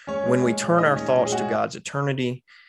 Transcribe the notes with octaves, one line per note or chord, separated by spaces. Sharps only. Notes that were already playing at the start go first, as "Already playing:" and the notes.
G#3 C#4 C#5
G#3
G#3
A#2
G#3 D#4 D#5
G#3 C#4 C#5
A#2
G#4
G#3 F#4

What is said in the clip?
when we turn our thoughts to god's eternity